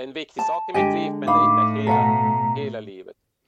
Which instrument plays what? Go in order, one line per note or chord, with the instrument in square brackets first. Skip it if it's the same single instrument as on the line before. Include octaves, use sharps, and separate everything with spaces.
[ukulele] A5
[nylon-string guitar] D3 G#3 G#4 [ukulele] G4 D#5 G#5
[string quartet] A2 [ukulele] D#4 F5 B5 [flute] D6
[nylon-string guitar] B2 C#5 [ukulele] A4 F5 F#5 [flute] A#5